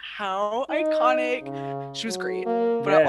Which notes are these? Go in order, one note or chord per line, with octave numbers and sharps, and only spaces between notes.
D#4
C#3
F#3
A#3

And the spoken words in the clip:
how iconic. She was great. But Yes.